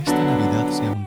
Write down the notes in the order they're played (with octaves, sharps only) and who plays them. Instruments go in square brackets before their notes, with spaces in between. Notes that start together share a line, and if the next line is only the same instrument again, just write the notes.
[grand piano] D3 F#3 B3 D4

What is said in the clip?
esta Navidad sea un